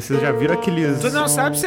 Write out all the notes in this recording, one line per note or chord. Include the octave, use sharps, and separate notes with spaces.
A#3 A4
A#3
D3
D3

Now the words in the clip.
vocês já viram aqueles. Tu não sabe se